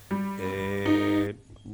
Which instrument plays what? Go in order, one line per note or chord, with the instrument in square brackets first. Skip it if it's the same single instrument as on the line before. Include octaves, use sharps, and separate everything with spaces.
[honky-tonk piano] G3
D#4